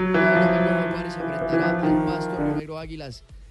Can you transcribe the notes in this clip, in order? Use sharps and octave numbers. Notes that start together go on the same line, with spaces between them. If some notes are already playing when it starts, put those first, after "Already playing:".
Already playing: F#3
E3
F3
E3
E3
E3
F3
D#3
D3